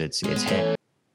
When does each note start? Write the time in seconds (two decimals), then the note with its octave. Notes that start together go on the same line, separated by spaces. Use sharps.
0.24 G#3 C#4
0.36 B3
0.47 A3 C#4
0.58 E3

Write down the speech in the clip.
It's it's head